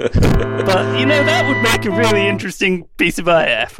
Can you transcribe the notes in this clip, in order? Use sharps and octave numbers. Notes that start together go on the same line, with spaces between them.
A2 C3
B5
A2 E4